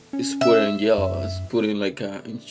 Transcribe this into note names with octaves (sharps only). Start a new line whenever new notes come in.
C#4
E5
F#2